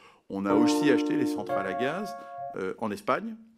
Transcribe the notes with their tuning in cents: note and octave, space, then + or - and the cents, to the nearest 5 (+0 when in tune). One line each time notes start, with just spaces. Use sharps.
D4 +20 F4 +25 A#4 -45
C#5 -5 F5 +0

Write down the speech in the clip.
on a aussi acheté les centrales à gaz en Espagne